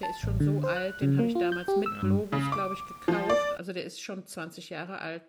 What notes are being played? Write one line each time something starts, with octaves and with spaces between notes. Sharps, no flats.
A5
A1
D3
C5
F#6
C#3
A#3
F4
G6
G4
E6
G2
C#3
D6
F3
D5